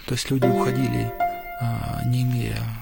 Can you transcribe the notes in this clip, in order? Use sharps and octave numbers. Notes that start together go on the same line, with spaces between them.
G3 F4
F5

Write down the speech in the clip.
То есть люди уходили, а, не имея